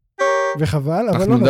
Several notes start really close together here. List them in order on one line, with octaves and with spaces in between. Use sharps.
G4 C#5 A#4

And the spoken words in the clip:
וחבל אבל אנחנו לא נורא.